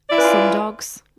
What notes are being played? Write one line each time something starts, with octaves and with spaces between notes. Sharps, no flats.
C#4 E4 F4 B4 D5